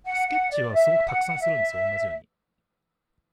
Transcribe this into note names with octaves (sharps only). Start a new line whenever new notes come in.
F#5
F#5
D5
E5
F#5
E5